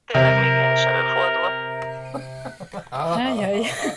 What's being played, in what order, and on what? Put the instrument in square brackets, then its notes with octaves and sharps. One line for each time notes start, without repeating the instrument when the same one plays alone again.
[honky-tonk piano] C3 [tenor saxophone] A#4